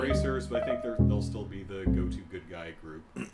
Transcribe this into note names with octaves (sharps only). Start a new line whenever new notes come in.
D2 D3 G3 D#5
D#5
E5
D#5
E2 B2 G#3 C#4
B1 A2 F#3 A3 C4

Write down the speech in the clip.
Bracers, but I think they'll still be the go-to good guy group.